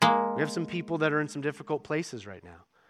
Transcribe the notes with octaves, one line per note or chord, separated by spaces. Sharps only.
G#3 A#3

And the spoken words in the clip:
We have some people that are in some difficult places right now.